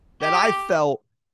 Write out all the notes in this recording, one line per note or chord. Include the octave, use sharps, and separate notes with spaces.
G4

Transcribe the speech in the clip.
that I felt